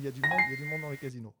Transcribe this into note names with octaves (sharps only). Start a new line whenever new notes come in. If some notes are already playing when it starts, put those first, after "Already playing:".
A#6
G#5
C7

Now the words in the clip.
il y a du monde. Il y a du monde dans les casinos.